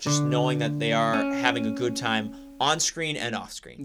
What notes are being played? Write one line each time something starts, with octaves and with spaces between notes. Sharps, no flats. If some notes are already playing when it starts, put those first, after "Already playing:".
D3
C#4